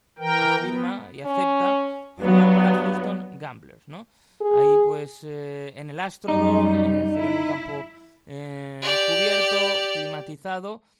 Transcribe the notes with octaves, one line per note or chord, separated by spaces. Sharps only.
E3 A#4 G5
B3
C#4
G2 F#3 B3
G#4
F#2 G3 D#4
E4
G4 D5